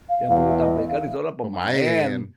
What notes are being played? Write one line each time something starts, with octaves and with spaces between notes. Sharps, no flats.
F5
E2 F5
E5
D#5
E5
F5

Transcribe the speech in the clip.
Yang perlu ditampilkan itu adalah pemain, Pemain.